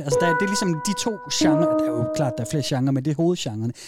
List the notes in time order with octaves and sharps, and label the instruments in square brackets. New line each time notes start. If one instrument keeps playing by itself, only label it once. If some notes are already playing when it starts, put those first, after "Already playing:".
[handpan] B4
D#4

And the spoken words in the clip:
Altså, der, det er ligesom de to genrer. Der er jo klart, der er flere genrer, men det er hovedgenrerne.